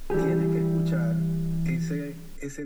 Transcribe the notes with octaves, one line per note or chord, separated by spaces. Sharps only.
E3 G3 G4 G#4